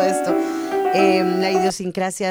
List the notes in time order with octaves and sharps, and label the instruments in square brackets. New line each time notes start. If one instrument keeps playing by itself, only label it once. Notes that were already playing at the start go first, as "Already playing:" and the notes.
Already playing: [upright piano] C#4 D4 F#4
E4 G4
G4
F#4
E4 G4
F#4